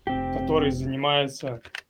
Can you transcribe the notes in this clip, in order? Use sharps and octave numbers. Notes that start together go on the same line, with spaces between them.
F1 C4 G4